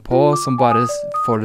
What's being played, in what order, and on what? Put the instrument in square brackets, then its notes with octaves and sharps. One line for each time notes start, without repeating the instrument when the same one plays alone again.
[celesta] F4
D6
G#5
D#6
D5
D#6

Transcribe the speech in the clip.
på som bare får